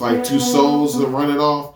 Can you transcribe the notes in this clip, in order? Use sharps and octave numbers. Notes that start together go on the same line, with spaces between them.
B3
B3